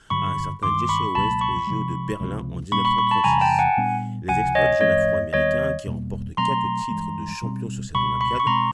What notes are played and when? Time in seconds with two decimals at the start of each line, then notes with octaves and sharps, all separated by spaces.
0.10 G2 D3 F#3 B5 C#6
0.63 G2 D#3 G#3 C6 D6
0.89 B5 C#6
1.15 C#2 B2 F#3 A#3 A5 B5
1.41 B5 C#6
1.67 C3 F3 G#3
2.20 C#2 C3 F3 G#3
2.72 A#2 G3 A#3 C#4 B5 C#6
2.85 B5 C#6
2.98 B5 C#6
3.11 A5 B5
3.24 E2 C3 E3 G3 G#5 A#5
3.41 G5 A5
3.59 F#5 G#5
3.77 A#2 G3 B3 D4
4.28 C#2 C3 F3 F#5 G#5
4.55 C#5 D#5
4.81 G2 E3 G#3 C4 C#5 D#5
5.33 D#2 D#3 G3 B3 C#5 D#5
5.86 E2 B2 G3 A#3
6.37 B2 F#3 A3 C4 A#5 C6
6.90 G2 E3 G#3
7.43 B2 G3 C4
7.94 C#2 B2 G3 B5 C#6
8.21 B5 C#6
8.40 C#6
8.46 B2 G#3 C4 A#5 C6